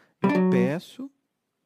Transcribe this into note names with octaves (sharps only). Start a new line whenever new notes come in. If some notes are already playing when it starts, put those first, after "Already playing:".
G3
D4
F#3